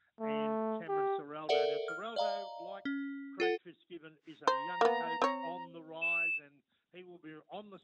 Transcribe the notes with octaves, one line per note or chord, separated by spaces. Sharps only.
A3
G4
A4 A#4 D5 E5 F#5
F6
D5 D#5 F5 A#5
C#4
F4 A4 F#5
C5 A#5
A#3 B3
C4 C#5
E7